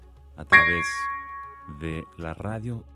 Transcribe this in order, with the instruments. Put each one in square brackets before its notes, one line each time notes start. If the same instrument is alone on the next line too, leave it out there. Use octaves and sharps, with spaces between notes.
[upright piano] C#6 G#6 A#6 C7 D7